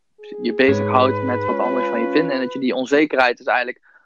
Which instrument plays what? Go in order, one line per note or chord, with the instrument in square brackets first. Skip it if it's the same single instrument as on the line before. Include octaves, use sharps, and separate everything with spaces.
[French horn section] G#4
[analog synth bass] G#2 [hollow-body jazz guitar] G#3 C#5 [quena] B4
[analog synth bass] C#4 [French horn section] F4